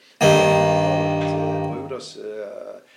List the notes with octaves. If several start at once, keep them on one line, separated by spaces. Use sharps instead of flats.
G2 D#3 A#3